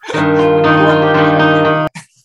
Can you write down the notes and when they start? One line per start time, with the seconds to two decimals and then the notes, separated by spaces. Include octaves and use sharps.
0.13 G2 D#3 A#4
0.39 F4
0.64 G2 D#3 D#4
0.77 D#4
0.89 F4
1.02 G4
1.14 G2 D#3 F4
1.39 D#4
1.65 D#3